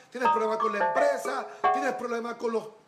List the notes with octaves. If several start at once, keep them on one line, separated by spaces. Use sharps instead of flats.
D5 A#5 D#6
C#6 D6
C5 D5 E5 A5
A4 E5 F5
G#4
G#4 D5 E5 F#5 G5 C#6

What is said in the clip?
tienes problemas con la empresa, tienes problemas con los